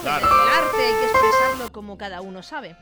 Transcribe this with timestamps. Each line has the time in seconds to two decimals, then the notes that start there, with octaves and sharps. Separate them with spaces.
0.23 D5 E6
0.31 C5 D6
0.73 A4
1.14 C5 C6
1.23 A4
1.32 C5